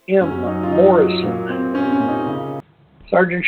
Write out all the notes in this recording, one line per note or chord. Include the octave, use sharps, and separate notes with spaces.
F#2 C#4
F#3 D#4
F4
F#3 D#4
F#3
A#2
C4
C4 C#4
C#4
A#2
D#4
C#3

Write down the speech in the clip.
M. Morrison Sergeant